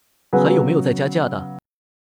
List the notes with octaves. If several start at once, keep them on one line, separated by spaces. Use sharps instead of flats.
C#3 F#3 B3 G#4 B4